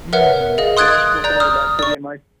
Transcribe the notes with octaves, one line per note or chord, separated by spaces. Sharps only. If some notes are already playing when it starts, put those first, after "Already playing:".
A#4 B4 C#5 E5 F#5
G#4 D#5 F5
C6 D#6 F#6 G#6 A6 D7
D5 A#5 G6
D#6 F6
D5 C#6